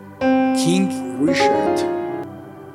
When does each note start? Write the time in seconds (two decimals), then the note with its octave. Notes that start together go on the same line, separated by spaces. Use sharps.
0.21 C4
1.28 C#4
1.40 G#4
1.54 D#4
1.66 F4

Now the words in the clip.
King Richard,